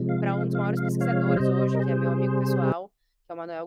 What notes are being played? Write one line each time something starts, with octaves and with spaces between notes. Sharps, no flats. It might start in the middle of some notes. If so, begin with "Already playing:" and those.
Already playing: C3 F3 G#3
F5
F5
F5
F5
C#5 F5
C3 G3 C5 D#5
A#4
G#4 C5